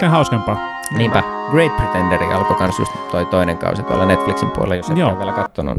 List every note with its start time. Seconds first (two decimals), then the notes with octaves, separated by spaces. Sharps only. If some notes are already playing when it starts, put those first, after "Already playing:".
Already playing: C4 F4
0.08 C6
0.56 A#5
1.03 G#3 D#4 F#4 A#5
1.11 G#5
1.18 A#5
2.45 C6
2.92 G#3 C#4 F#4
3.86 C#6
4.81 A#3 D#4 F#4
5.28 F#5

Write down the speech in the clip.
se hauskempaa? Niinpä, Great Pretenderi alkoi kans just toi toinen kausi tuolla Netflixin puolella, jos et Joo. ole vielä kattonut,